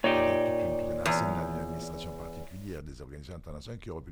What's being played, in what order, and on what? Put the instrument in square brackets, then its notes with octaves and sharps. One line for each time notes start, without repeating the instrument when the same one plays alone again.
[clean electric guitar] A#2 D#4 G4 [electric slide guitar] C#5 D5
[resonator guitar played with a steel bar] E2